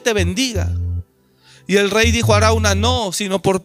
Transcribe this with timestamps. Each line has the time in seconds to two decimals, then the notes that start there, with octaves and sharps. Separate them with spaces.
0.18 F2
0.55 F2
2.03 E2
2.22 A2
2.32 G2
2.40 F2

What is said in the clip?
te bendiga. Y el rey dijo a Arauna, no, sino por